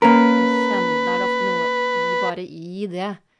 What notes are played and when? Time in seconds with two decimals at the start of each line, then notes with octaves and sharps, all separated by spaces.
0.02 A#3 C#4 A#4 B4